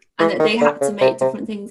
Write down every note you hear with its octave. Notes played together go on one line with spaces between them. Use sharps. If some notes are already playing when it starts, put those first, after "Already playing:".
E3
D#3
D3
C#3
C3
C3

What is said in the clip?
and that they had to make different things